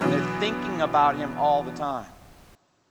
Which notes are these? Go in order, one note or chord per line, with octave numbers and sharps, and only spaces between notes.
B2 D3 E3 F#3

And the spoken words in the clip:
and they're thinking about Him all the time.